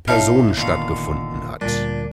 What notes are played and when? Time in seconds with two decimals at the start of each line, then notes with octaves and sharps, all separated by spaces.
0.08 A1 B2 D#4 E4 C#5 F5 A5 F6
0.57 F1 A#2 D3 D#3 B3 F5
1.61 D2 A#2 G3 D4